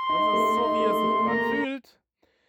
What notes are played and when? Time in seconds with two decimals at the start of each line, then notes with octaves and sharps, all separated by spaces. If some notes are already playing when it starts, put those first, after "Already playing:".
Already playing: C6
0.09 D#4
0.33 A3
0.57 D#4
0.80 A3
1.04 A3
1.27 A#3 A#5
1.50 A#3